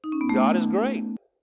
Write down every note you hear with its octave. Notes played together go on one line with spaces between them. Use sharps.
D#4
C#4
B3
A3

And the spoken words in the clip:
God is great.